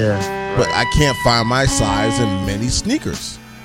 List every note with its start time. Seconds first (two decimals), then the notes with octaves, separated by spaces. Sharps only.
0.11 G3
0.64 B5
1.68 C#4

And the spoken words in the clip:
Yeah. Right. but I can't find my size in many sneakers.